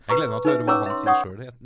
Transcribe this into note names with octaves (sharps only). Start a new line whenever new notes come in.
B4 A#5 C#6
D#4 B4 E5
C#4 C#5 A#5 C#6 D6 E6
E5 C6
C#5 D5 F#5 C#6 D#6